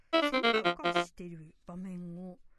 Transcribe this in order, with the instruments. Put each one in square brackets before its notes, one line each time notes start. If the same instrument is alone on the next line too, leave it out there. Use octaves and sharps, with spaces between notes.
[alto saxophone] E4
D4
C4
A#3
A3
F3
F3
F3